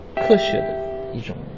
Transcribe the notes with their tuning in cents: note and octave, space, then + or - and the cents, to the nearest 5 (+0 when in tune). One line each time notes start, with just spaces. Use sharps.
G4 +0 E5 +0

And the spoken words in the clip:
科学的一种